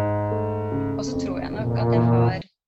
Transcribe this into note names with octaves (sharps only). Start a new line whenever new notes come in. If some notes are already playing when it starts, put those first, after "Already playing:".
Already playing: G#2
A3
C#3
F2
F1 A#2
E3